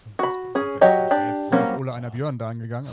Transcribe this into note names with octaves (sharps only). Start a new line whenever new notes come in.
F#4 B5
C#4 G#4
F#3 F#4 G4 C#5 D#5
D4 G4 D5
F#3 G3 A#3 C4 C#4